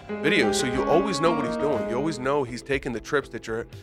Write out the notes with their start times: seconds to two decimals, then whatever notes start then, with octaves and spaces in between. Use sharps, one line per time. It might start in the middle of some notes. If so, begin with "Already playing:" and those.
0.09 G#3
0.26 G#3
0.42 G4
0.59 G#3
0.76 C#4
0.92 C#4
1.10 C#4
1.26 A#3
1.42 D#4
1.59 D#4
1.76 G#3